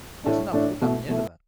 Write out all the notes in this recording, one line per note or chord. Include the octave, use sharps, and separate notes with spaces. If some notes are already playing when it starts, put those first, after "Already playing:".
A2 A3 D4
A2 A3 D4
B2 A3 E4
B2 A3 E4